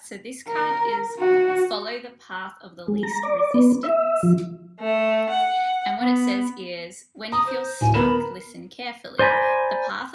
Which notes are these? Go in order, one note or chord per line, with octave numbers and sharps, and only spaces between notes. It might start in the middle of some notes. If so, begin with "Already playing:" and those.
A#4
F#4
G#3
A#5
D5
B3
E5
F3
A3
F#5
B3
A#5 D#6
C5
D1 G#5
B3 A#4 B5 E7
C5 D5 G#5 A#5 B5